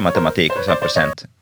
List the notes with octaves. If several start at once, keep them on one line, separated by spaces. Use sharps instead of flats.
C#5
A#4 C5
C5
B4 C#5
C5 D5
C5 D5
C#5 D#5